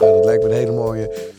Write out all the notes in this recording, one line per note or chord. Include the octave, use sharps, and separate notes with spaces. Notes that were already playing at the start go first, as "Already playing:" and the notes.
A4 C5 E5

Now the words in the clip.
nou, dat lijkt me een hele mooie